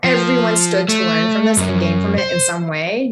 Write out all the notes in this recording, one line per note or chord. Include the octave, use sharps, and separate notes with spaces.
F3
A3
F#2
C5